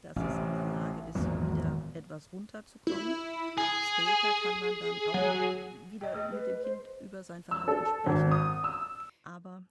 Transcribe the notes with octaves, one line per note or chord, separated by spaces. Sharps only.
A1 C3
G#1 E2 A#2 F#3
E4
G#4 D#6
F#3
D#5 G5
A3 G#4 D#5
B4
C5
E6
A4
G#1
D#6
E6